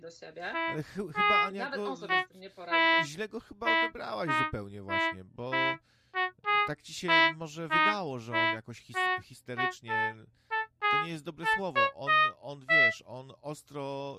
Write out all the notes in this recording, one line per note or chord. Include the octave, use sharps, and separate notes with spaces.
E4
G#4
F#4
E4
E4
D#4
E4
E4
F#4
G#4
E4
D#4
E4
F#4
F#4
A4
A4
G#4
A4
C#5
D#5
E5